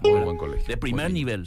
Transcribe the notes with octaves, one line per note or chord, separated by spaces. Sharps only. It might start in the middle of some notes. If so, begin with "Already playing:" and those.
G#4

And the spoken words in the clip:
Muy ¿verdad? buen colegio. De primer nivel.